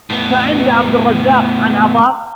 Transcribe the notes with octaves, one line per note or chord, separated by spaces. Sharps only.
A2 B3